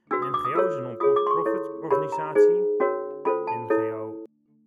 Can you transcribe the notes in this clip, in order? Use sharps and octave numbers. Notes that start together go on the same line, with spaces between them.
D4 F#4 B4 E6
D#6
D6
D#6
F4 A4 C#5 E6
F4 G#4 C#5 D#6
D6
C6
C#6
E4 A4 C#5
D4 G4 A#4 C#5 B5
A#5
D#4 G#4 C5
C#4 F#4 A#4 C#5
C#4 F4 A4 C5 B5
A5
E4 A4 C#5